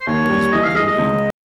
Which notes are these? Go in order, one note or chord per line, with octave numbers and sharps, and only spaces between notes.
C5
D#2 C#5
G3
E3 D#5
F5
G#3 D#5
D#5
C#2